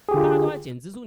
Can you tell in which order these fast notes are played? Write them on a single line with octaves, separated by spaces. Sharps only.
G#4 G4 D3 F4